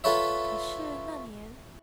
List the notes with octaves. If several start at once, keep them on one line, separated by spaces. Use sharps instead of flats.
F4 A4 B4 C#5 E5